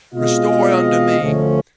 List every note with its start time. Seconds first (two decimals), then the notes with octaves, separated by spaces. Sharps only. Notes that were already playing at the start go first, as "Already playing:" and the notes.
0.14 B2 G#3 C4 F4 D#5 F5
1.20 D2 D3 F3 A3 C#4